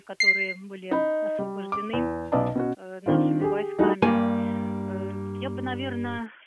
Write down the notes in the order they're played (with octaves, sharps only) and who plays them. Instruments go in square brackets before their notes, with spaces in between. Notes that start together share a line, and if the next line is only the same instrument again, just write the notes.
[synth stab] C7
[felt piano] D#4 B5
G3
D6
E2
B1 B2 B4 D5 D#5 A5
B2 C#4 F#4
[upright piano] D#3 C4 D4 F4
G4 G#4
G3 A3 D#4 F#4 G#4 A4
[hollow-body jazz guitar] G2 G3 G#5 [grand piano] A#3